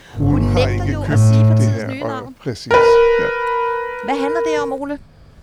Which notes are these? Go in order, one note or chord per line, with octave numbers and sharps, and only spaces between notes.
G1
A2
A#4 B4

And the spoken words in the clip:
Hun, Hun har nægter ikke jo at købt sige det her. nye og- navn. Præcis, ja. Hvad handler det om, Ole?